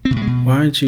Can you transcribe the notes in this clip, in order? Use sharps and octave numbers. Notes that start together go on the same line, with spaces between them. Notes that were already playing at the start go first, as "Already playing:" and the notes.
C4
C#3
A2
G#3
B2